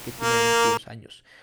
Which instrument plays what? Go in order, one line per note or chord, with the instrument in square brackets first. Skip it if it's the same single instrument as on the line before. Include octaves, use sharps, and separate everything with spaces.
[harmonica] A#3